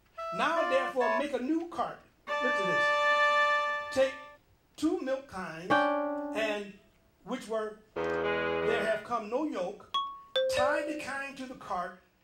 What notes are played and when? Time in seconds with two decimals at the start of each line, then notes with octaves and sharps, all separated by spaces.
0.18 E5
0.56 F4 D5
1.00 C#5 E5 A5 B5 C6
2.28 D5 A5
5.70 C#4 D4 G5
7.96 E2 D#3 F3
8.24 G#3
8.62 G3 G#3
9.94 C#6
10.36 C5
10.57 D5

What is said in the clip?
Now, therefore, make a new cart. Look at this. Take two milk kinds, and which were there have come no yoke, tie the kine to the cart,